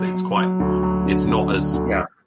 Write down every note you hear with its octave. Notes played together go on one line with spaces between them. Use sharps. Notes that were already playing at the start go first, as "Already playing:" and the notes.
Already playing: F#3
F#3
F#3
D2
F#3
D3
D2
D3
D2